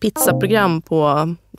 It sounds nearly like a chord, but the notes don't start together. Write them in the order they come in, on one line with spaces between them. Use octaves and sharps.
D#4 C4 A#3 C3